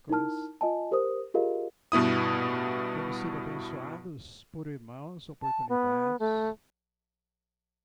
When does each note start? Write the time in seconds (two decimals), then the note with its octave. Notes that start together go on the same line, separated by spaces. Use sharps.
0.09 D#4 E4 A#4 A5 F6
0.61 F4 D#5 G#5 A5
0.91 G4 A#4 C5 D#6
1.34 F4 G4 G#4 A#4 D#5 F5
1.92 G2 B2 B3 E4 D#6
5.42 A5
5.69 B3
6.19 A3